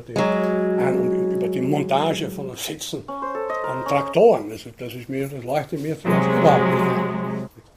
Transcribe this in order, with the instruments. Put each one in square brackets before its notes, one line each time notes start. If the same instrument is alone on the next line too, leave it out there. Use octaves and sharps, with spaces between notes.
[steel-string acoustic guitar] F#3 G#3
[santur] C#4
C5
A4
D#5
A#4
C#4
[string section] C3 F#3 G#3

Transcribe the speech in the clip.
die, über die Montage von Sitzen an Traktoren. Also das, ist mir, das leuchtet mir zum Beispiel überhaupt nicht ein.